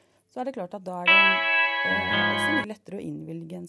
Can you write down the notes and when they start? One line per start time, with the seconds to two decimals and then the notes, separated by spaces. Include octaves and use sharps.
1.08 E4 C#5 G#5 B5
1.91 F#2
2.10 G#2 F3